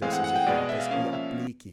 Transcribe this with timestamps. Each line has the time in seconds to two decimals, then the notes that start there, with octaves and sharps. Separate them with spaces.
0.02 A2 E3 G#3 C4 F5
0.13 F#5
0.24 F#5
0.36 G5
0.46 B2 G#3 B3 D5
0.57 D#5
0.69 E5
0.80 F5
0.91 F3 A#3 C#4 F5
1.13 E5